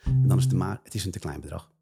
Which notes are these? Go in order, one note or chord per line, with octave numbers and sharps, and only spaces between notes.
C3